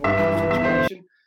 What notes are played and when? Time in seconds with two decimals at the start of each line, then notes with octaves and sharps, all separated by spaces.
0.04 G2 E5
0.19 E3
0.35 E3
0.50 E2 E5
0.65 D3 C5